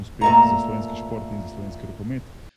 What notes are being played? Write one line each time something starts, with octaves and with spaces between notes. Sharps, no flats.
A#2 A3 A#5